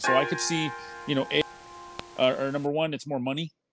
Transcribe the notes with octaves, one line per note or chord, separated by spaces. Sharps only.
F4 A#4 G5 G#5